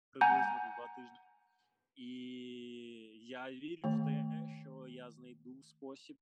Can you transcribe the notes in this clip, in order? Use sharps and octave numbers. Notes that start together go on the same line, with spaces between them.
F#5 G#5 A#5 G6
D#3 A3